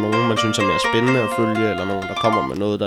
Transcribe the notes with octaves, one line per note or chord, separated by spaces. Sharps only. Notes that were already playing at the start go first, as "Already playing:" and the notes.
Already playing: F4
A#3 C5
A#3 D5
A#3 C5
A#3 A#4
A#3 C5
F4
F4 F5
F4
F4
D6
F4
C6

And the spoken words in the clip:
nogen, man synes er mere spændende at følge, eller nogen, der kommer med noget, der